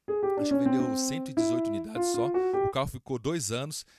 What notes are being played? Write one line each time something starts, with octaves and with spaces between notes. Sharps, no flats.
G#4
G4
D4
C#4
C4
C4
E4
F4
F4
F#4
G4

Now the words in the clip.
acho que vendeu 118 unidades só. O carro ficou dois anos.